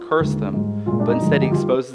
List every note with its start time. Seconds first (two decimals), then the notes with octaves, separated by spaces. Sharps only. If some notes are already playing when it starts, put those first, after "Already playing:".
Already playing: F4
0.20 D#2 D3 G#3
0.53 G#2 G3
0.86 C2 A#2 G#3 F4
1.00 D4
1.08 D#4
1.19 G2 D3 F3 G#3
1.42 G4
1.51 D#3 G3 F4